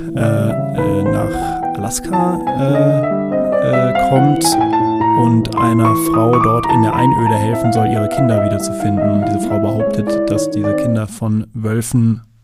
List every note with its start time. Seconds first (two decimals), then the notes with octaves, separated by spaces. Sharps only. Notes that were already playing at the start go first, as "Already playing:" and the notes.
Already playing: E3
0.15 C#3
0.21 D5
0.36 G3
0.50 E5
0.57 C#3
0.78 D#4 B4
0.99 B3
1.06 C5
1.20 E3
1.34 F#5
1.41 E3 G5
1.49 F#5
1.63 B3 G5
1.84 B3
2.04 E3
2.13 A5
2.19 G#5
2.26 B3
2.47 C4 G#5
2.68 D3
2.74 D#5
2.89 D3
3.03 E5
3.10 G3
3.31 C4 D#5
3.45 D#5
3.52 C4 D5
3.73 G3 E5
3.95 C4 F5
4.16 E3 F#5
4.37 E3
4.44 G#5
4.52 G5
4.58 A2 G#5
4.73 A5
4.80 A2
5.00 A2 A#5
5.21 E3
5.43 A2
5.57 C6
5.63 A2
5.84 E3 C#6
6.06 E3
6.14 D#6
6.27 E3
6.33 C#6
6.41 D6
6.48 E3
6.64 A#5
6.69 E3 A5
6.90 E3 B5
6.97 A#5
7.11 E3
7.18 A#5
7.26 A5
7.32 C4
7.53 E4 E5
7.64 F5
7.75 B3 F#5
7.95 B3 E5
8.12 F5
8.17 E4 E5
8.31 D#5
8.38 E4 E5
8.59 G3 E5
8.80 D#3 F5
8.97 D#5
9.01 G3 E5
9.22 E4 F5
9.43 E4
9.50 E5
9.65 C4
9.80 C#5
9.86 G#3
10.07 E4 D5
10.29 D#3
10.35 C#5
10.50 D#3
10.64 D5
10.71 C4